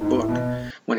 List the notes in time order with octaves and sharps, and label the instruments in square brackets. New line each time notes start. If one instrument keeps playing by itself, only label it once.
[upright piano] G#2
A2
B2